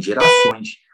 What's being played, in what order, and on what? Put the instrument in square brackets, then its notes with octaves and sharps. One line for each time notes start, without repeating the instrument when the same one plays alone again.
[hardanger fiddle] B4